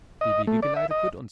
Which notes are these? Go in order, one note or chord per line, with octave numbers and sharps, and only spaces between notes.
D#5
A3
D5
E5
D#5